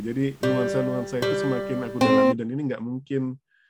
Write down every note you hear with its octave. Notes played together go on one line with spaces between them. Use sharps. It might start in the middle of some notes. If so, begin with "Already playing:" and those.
G3
G3
C4